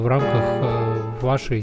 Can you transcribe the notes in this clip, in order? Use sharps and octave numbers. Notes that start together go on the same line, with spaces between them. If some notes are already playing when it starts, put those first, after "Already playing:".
A#2 G3 G#4
A4
G#4
A4